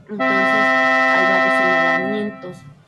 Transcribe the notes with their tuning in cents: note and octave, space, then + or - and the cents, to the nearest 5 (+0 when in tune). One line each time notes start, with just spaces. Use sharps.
C4 +0 E5 +0